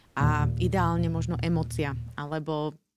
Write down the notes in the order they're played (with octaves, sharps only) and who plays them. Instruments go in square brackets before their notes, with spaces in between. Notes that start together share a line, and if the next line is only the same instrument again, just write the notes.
[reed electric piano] D#2 A#2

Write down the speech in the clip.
a ideálne možno emocia, alebo